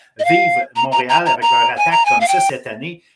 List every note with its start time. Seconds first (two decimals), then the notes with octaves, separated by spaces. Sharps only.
0.19 D#5
0.25 F5
0.76 A#5
0.92 A#5
1.09 A#5
1.26 A#5
1.42 A#5
1.78 G#5
1.91 A#5
2.06 G#5
2.21 F5
2.28 G5